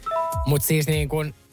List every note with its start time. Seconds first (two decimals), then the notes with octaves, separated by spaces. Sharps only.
0.06 E6
0.11 E5
0.16 B5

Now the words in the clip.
Mutta siis niin kuin